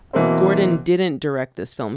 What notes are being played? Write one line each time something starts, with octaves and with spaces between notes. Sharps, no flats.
B2 E3 A#3 C4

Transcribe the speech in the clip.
Gordon didn't direct this film.